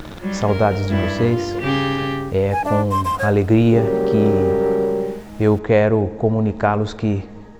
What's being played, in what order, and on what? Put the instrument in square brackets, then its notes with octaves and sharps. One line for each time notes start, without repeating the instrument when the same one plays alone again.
[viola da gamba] F#3 G3
A#4
G2 G3 E4
F4
C#3 G4
[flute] G#5
D4
C6
C6
C#5
[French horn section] C#3 F#3 G3 G4 A#4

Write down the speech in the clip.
saudades de vocês. É com alegria que eu quero comunicá-los que